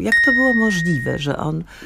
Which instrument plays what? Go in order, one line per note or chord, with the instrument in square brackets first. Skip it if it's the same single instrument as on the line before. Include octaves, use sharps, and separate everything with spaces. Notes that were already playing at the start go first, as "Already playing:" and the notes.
[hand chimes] A#6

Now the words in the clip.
Jak to było możliwe, że on